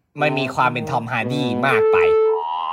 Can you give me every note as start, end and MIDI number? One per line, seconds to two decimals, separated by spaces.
0.20 0.49 48
0.62 0.99 51
1.22 1.64 47
1.70 2.35 69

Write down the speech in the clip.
มันมีความเป็นทอมฮาร์ดีมากไปอ๋อ